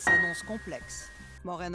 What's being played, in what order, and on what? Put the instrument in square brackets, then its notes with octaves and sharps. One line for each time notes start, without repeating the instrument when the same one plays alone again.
[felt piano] A#6